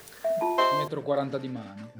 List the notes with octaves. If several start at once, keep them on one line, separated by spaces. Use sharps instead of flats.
E5
F4 A5
G4 C5 D#5 E5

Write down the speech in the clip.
1,40 m di mano.